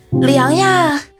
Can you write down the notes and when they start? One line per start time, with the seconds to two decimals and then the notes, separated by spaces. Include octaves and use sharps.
0.12 C3 F3 C4 G4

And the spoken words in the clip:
凉呀，